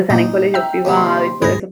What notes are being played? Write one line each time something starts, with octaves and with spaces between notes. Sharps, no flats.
A#2 A#3 D#4
E5 G5 A#5 E6
D#2 C3 G3
C6
D#2 G#2 E4 G#4 A#6